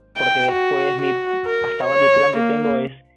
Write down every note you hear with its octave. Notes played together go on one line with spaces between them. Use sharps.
G5
F#4
F#4
A#4
C#5
A#3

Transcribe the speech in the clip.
Porque después mi hasta ahora el plan que tengo es